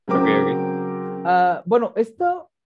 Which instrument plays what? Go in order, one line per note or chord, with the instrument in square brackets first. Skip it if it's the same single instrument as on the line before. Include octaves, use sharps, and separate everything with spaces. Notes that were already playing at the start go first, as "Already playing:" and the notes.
[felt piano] C#3 F#3 C4 A#4 G5 D6